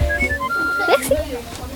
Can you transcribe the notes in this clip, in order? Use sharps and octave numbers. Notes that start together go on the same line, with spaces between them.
G#6
C#7
A6
C6
F6